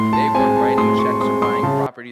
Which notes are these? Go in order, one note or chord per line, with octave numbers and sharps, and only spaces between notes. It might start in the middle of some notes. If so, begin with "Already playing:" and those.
Already playing: A2 C6
A5
G#3 C4 G#5
A5
A2 C6
C#6
G#3 C4 C6
C6
C#3 A5